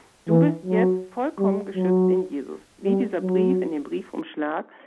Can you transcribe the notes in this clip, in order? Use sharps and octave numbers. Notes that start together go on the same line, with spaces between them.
E3
F#3
G3
F#3
G3
F#3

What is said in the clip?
Du bist jetzt vollkommen geschützt in Jesus, wie dieser Brief in dem Briefumschlag.